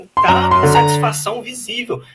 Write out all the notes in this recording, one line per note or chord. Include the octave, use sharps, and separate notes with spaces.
C6
F#2 A#5
C6
D3
A#5